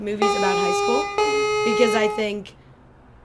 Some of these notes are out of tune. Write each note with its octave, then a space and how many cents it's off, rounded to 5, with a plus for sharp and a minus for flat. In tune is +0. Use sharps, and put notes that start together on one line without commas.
G#4 -45
G#4 +30